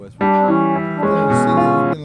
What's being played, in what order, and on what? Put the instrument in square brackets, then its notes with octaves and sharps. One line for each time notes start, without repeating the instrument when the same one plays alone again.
[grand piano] G3 [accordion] D4
[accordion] C4
[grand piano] E3 [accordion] C#4
[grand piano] E4
[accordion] D4
[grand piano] G#3 [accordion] C#4
[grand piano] B2
F4